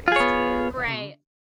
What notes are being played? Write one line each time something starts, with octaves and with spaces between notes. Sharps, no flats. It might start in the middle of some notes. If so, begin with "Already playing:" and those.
B3 F4 G#4 C#5